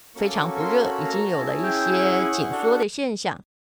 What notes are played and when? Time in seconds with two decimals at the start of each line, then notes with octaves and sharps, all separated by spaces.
0.15 A#3 C#4 F#4 A4 C#6
0.30 D6
0.44 C#6
0.56 C#6
0.60 C6
0.74 B5
1.04 A#5
1.33 C#4 E4 G#4 A5
1.63 G5
1.93 F#5
2.51 D4 F#4 A4